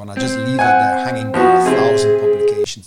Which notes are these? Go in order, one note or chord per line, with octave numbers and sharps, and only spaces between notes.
C4
F#5 G#5
F3 B3 F#4
C3 C4 G#4